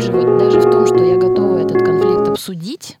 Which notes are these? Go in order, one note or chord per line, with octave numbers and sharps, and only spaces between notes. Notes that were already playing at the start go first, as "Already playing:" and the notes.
Already playing: B2 A#3 F4
B2 F#4
G#4
F#4
A#3 F4 G#4
F#4
A#2 F#4
G#3 C#4
A#2 F#4
G#4
G#3 C#4